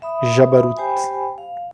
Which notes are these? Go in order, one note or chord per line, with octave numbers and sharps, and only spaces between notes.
E5 B5 D#6
G4 C5 G5 G#5 B5
F5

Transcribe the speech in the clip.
Jabarut.